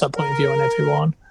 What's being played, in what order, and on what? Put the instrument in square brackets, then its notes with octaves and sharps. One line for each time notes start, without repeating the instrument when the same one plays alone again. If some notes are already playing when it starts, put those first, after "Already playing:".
[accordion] A#4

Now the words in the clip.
that point of view on everyone.